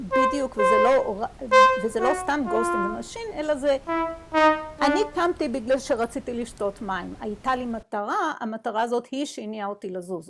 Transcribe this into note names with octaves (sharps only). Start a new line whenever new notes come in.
C5
C5
C5
F#4
F4
E4
D#4
D4